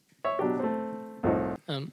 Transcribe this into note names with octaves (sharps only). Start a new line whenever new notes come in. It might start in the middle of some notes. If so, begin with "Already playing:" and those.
C#5 E5
B2 F#3 D4 G4
A3 C4
C2 A2 F3 C4 D#4